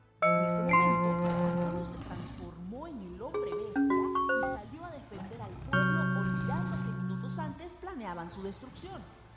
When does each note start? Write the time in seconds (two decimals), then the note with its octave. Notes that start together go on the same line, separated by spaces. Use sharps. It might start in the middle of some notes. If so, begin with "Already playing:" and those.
0.22 F3 D#5 E6 C#7
0.69 C6 C7 D7
3.34 G#4
3.52 G#4
3.76 C#4
3.90 F#4
4.15 C#6
4.29 C5
4.43 G5
5.73 C3 F#3 C#6 F6 G6